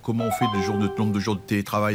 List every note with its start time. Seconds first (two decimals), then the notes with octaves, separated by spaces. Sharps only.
0.20 E5
0.31 F#5
0.42 C6
0.53 G4